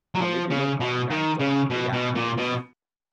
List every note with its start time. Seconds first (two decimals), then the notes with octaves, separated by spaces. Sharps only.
0.15 F#3
0.21 F3
0.51 C#3
0.80 B2
1.10 D#3
1.40 C#3
1.70 B2
1.93 B2
2.15 A#2
2.37 B2